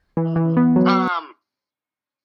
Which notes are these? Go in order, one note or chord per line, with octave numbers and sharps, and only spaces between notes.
E3
E3
B3
F#3